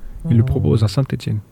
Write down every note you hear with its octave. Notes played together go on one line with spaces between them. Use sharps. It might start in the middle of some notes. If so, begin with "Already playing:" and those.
E3
G#2
C3
C#3
G2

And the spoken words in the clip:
Il le propose à Saint-Etienne.